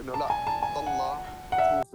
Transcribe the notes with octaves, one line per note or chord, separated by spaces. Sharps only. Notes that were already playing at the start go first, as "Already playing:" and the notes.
A5
G#5
A5
G#5
F#5
F#5
E5